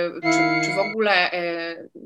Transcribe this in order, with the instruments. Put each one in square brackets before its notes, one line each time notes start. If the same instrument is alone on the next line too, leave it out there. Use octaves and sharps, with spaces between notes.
[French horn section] D#3 [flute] E4 [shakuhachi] F5 [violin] C7 C#7